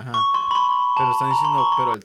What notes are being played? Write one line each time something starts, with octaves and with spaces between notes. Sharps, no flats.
C#6
C6
B5
C6
A5
A#5
C6
C#6
C6